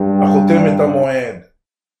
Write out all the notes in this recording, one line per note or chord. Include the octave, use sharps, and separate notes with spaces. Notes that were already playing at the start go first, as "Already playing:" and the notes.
Already playing: G2 G3
G4
D4